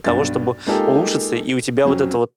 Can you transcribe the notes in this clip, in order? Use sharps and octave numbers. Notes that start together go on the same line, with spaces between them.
B1 G2 A6
G#3 A#3 D#4 F4 G4 A4
F2 F#3 C4 C#4